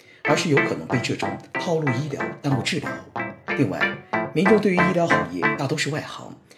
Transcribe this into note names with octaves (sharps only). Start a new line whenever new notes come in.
F3 A3 E4 A4
F3 A3 E4 A4
G2 F3 A#3 E4
G2 F3 A#3 E4
C3 F3 C4 E4 G4
C3 F3 C4 E4 G4
G2 F3 A3 E4
G2 F3 A3 E4
A#2 G3 C4 E4
A#2 G3 C4 E4
G3 A#3 F4 A4 D5
G3 A#3 F4 A4 D5
A2 F3 A3 E4
A2 F3 A3 E4
F2 D3 A3 C4 E4
F2 D3 A3 C4 E4
D3 A3 E4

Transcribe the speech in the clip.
而是有可能被这种套路医疗耽误治疗。另外，民众对于医疗行业大都是外行，